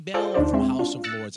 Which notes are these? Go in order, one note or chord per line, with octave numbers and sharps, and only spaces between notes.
F4 G#4 A4 C5 D5 F5
D#2 D4 D#4 F4 C5 D5
G#3 C4 E5
D4 F4
E6 F#6 A6 C#7